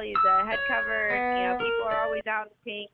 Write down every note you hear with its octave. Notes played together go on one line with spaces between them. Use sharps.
E6
C#5
B3
A#4
D5